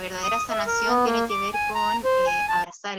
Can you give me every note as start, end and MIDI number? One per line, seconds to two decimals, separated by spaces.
0.23 0.43 87
0.50 0.62 76
0.67 0.88 70
0.88 1.05 59
1.06 1.24 58
1.30 1.48 86
1.54 1.70 80
1.75 1.96 82
2.04 2.25 72
2.27 2.45 80
2.49 2.61 81